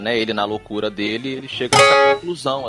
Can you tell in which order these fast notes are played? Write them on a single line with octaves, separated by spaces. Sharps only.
A4 G#4 C#4